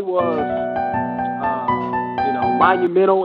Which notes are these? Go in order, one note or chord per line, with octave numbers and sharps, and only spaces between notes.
B2 F#3 D5
F#5
E5
F#5
G5
B2 F#3 A5
G5
A5
B2 F#3 B5
A5
G5
B2 F#3 G5
F#5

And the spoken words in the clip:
was, uh, you know, monumental